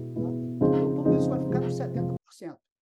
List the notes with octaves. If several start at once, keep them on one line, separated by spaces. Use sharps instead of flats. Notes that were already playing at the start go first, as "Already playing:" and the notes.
Already playing: B2 G#3 B3 E4
B2 G#3 B3 E4
C#3 F3 G#3 C4 D#4
C#3 F3 G#3 C4 D#4
C3 F3 G#3
C3 F3 G#3